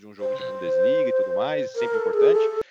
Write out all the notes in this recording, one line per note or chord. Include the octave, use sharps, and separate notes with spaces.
C5
A#4
A4
G#4
A4